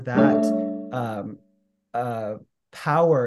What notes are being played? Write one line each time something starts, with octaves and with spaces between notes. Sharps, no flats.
G3 A3 D4 A4 C#5 E5